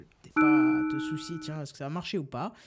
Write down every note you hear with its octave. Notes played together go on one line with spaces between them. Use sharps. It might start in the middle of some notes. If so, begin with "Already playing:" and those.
D#4 E6 F#6 D7